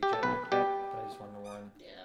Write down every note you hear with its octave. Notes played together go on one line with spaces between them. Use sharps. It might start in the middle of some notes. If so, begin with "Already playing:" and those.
G4
A4
B1 B4
B2 G3 G4